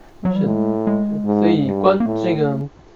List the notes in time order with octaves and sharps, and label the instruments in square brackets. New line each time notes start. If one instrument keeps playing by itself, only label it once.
[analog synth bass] F#3
G3
[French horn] A2 [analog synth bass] G#3
[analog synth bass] G#3
[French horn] G#2
G2
[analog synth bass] A#3
[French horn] A2 [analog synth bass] A3